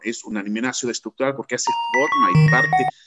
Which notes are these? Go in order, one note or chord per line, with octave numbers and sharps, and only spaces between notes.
A#5
B6
C#6
D#3
A#6
F#5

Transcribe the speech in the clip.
es un aminoácido estructural porque hace forma y parte